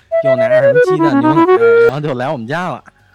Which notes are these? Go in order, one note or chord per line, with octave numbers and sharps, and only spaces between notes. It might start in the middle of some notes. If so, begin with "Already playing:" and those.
E5
E5
E5
D#5
C#5
B4
F#4
E4
C#4
D#4
E4
F#4
A#4